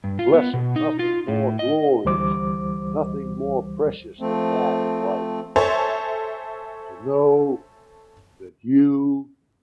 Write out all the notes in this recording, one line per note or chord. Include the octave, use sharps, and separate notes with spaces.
G2
F4
B3
B2
D#4
F4
A2
D#5
D2 E3 G3 C5 D6
F3 A3 C4
A4 C5 C#5 E5 G#5 A5